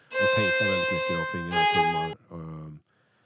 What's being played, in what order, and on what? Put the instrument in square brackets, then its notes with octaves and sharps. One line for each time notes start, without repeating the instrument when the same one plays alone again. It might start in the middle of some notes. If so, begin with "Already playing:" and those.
[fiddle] C5
G#4